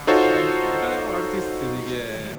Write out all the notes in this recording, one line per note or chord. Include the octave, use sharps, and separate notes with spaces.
D#4 F4 F#4 A4 C5 C#5